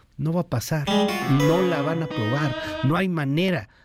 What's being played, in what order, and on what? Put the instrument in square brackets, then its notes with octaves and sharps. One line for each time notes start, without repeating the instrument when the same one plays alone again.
[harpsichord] G3 G#3
[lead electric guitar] F4 [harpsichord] F#4
[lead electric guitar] C3
[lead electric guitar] C#3 [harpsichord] B4
[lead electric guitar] D#4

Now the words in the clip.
No va a pasar no la van a aprobar, no hay manera.